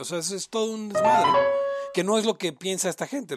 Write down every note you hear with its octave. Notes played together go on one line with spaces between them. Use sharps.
D#5
A5
F5
B5
C#5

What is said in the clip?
O sea, eso es todo un desmadre. Que no es lo que piensa esta gente.